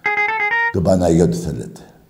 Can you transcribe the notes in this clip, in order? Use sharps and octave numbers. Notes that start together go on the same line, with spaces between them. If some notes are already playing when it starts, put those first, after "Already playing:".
G#4
G#4
A4
G#4
A#4